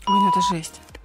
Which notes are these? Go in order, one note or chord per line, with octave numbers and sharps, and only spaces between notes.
B5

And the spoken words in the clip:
Ой, ну это жесть.